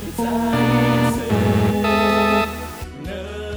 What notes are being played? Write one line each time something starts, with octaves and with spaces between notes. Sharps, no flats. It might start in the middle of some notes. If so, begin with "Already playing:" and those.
A#3
B2 D4
F#2 A2 G#3
A4 E5 D#6